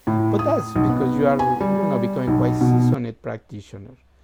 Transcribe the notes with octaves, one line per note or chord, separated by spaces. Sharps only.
A2
D#6
B1
B3
G#5
G3
B1
B2